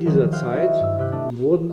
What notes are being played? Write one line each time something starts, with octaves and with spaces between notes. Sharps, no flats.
D#3 F3 F#3 G#4
G#4 C5 F5 G5 F6 F#6
E4 F#4 G#4 D#5 E5
G2 E6
C3 G4 E6 F#6
A3 D4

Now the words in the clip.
dieser Zeit wurden